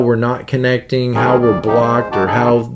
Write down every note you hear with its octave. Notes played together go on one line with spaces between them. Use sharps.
D#3 F#3 A3 C4 G#4 A#4
D2 D5
C3 F3 D#4 G4
G#3 C5
G#3 D#4 F#4 A5 D6
D3 D#4 G#4 A4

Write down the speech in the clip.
we're not connecting, how we're blocked or how